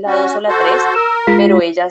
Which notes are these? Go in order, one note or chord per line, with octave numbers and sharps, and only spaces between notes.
C#4 F#4
F#4 A4 C5
A#4 E6
G#3 F4 B5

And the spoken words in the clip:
la 2 o la 3, pero ella